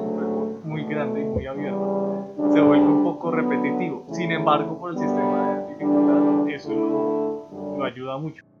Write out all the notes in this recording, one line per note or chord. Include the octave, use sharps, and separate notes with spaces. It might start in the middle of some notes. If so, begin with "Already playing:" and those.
Already playing: D2 C#3 F#3 A3
E2 B2 A3
E2 C#3 G3
D2 C#3 G3 D4
D3 F#3 B3
E2 C#3 E3 A3 E4
F#2 D3 G3 B3
E2 D3 G3 D4
D3 A3 E4
F#2 D3 G3 D4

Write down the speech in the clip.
un juego muy grande y muy abierto, se vuelve un poco repetitivo. Sin embargo, por el sistema de dificultad, eso lo, lo ayuda mucho.